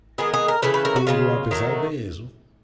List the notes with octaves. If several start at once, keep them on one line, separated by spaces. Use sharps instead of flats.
D#3 G#3 B3 G#4
G#4
A#4
C#3 E3 A3 B4
B4
A#4
F#4
C#3 F3 G#3 F4
D#3 F#3 A3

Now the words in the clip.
Pero a pesar de eso,